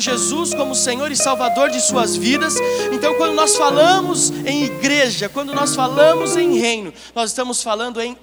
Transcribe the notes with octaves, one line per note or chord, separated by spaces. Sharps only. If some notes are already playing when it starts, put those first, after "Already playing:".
G#2 F3 D5
D#5
D#5
F5
D#5
G#2 F3
D5
B4
G#4
B4
G#4
G#4
B4
D#2 D3 F3 C5
C5
D2 C3 D#3 D5
B4
B4
G4
F4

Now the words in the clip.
Jesus como Senhor e Salvador de suas vidas. Então, quando nós falamos em igreja, quando nós falamos em reino, nós estamos falando em